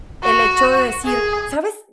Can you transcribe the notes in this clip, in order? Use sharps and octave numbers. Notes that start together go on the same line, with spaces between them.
F#4
G#4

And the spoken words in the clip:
el hecho de decir, ¿sabes?